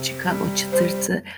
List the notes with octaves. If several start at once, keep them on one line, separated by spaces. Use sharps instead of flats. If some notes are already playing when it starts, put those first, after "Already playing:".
Already playing: C3
G3
G3 C5